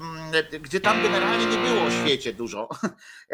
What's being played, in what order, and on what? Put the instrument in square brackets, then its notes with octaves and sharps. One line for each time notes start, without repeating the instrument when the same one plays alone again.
[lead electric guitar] A#2 F3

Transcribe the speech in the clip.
gdzie tam generalnie nie było o świecie dużo.